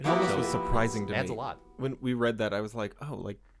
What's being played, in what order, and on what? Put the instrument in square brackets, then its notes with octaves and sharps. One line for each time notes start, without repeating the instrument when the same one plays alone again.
[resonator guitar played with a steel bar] F3 A#3 B3 E4 F#4 G4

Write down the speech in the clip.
It almost So was surprising it's- to adds me. a lot. When we read that, I was like, oh, like